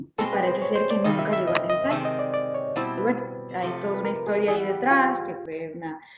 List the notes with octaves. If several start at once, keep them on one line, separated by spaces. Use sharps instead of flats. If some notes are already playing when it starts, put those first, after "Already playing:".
B2 G#3 C4 A4
B4
C5
C#5
C5
D5
C3 D#3 G3 A#3 D#5
E5
E5
D#5
D#5
C3 D#3 G#3 C4 E5
D#5
D5
D5
C#5
B2 G3 C4 E4 C5
B4
C3 F3 A3
B4
A#4
G#4
E3 G3 B3 G#4
G4
F4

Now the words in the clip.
y parece ser que nunca llegó al ensayo. Y bueno, hay toda una historia ahí detrás, que fue una,